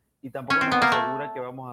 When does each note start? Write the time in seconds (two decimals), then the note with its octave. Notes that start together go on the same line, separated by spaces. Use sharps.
0.50 C#4
0.61 C4
0.72 B3
0.82 A#3
0.92 A3